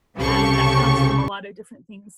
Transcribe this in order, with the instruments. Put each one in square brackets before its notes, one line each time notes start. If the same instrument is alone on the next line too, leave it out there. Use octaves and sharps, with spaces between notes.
[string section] C2 C#3 G4 A4 C#6